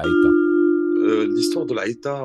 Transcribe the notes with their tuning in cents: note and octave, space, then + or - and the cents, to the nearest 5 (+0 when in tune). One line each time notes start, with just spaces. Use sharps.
D4 +40 F4 +0